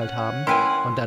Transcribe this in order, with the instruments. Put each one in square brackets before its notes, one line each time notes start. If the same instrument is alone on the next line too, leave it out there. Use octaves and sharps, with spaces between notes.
[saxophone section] C#4 F#5
[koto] E4 B4 G#5 [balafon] A#4 G5 [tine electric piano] C6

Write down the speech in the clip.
halt haben und da